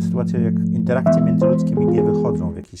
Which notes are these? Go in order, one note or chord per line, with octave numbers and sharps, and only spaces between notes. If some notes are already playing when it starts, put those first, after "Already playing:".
Already playing: G#2 F3 A3
G#2 F3 A3
F2 E3 G#3 B3 E5
C5
F2 E3 G#3 B3 G#4
F4
G#4